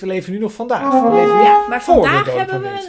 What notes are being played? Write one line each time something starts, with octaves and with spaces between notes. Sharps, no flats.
C#4
C4
A#3
G#4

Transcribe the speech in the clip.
We leven nu nog vandaag. We leven nu Ja, maar voor de vandaag dode hebben planeet.